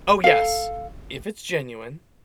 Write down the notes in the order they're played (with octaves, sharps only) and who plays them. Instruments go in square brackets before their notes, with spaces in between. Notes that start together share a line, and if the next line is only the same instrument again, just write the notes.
[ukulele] A4 F5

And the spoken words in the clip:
Oh yes. If it's genuine.